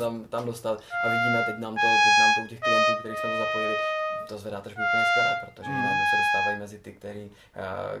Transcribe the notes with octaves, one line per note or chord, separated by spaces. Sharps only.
F5
G#5
D#5
D#5
F5
G#5